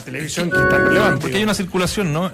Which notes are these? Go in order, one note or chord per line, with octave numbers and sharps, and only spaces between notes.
F#1 C2 F#4 C#5 F#6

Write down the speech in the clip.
televisión que es tan relevante. Porque hay una circulación, ¿no?